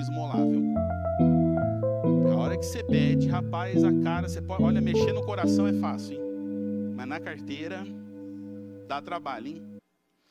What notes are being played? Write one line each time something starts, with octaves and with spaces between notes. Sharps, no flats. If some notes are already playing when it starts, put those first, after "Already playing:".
Already playing: B2 F5
A3 D4
F2 E5
F5
E5
E3 B3 E4
F5
A2 E5
C5
E3 B3 E4 B4
C5
F2 B4
D3 A3 C4
A2
E3 B3 E4
F2
D3 A3 C4
A4
G#2 B4
G#3 D4